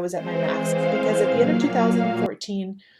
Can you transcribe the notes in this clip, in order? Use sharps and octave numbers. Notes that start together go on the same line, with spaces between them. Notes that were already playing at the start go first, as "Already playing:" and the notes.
E3 G#3 C4 C5
F5
F5
A#2 F#3 A#3 F5